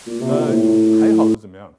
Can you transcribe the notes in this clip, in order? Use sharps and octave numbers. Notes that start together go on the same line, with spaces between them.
A#2
C3
A#2
A2